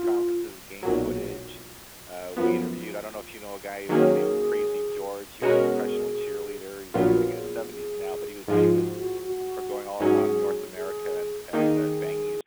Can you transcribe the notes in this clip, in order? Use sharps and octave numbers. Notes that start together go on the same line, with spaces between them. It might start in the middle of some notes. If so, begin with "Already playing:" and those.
Already playing: F4
B1 A#2 F#3
F#2 F3 B3
D#3 F#3 A#3 C#4 G#4
B2 G#3 C#4 F#4 G#4 A#4
A#1 A#2 F#3 B3 F4 A#4
G#4
G#4
G#2 F3 G#3 G#4
F#4
F#4
F#4
G#2 F#3 C#4 G#4
G#4
D#3 A#3 D#4 G#4